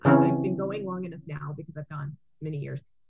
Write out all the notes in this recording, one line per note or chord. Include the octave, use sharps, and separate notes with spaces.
C#3 E3 C4 C#4